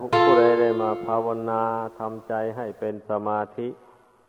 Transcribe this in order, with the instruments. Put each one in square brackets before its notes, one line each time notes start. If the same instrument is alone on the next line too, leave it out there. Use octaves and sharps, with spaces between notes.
[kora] F4 A4 F5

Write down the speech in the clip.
ผู้ใดได้มาภาวนาทำใจให้เป็นสมาธิ